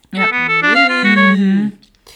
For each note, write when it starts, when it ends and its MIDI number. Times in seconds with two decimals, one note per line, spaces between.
0.18 0.29 69
0.32 0.45 59
0.48 0.63 69
0.63 0.74 62
0.75 0.85 77
0.89 1.00 65
1.04 1.14 66
1.16 1.31 73